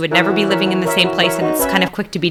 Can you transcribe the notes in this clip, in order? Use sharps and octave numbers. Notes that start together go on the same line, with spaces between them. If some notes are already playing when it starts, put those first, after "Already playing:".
E3 A#4 C#5 E5
F#4
A#4 C#5 E5
F#4
A#4 C#5 E5
E3 F#4
A#4 C#5 E5
D#4 F#4
C#4 B4 E5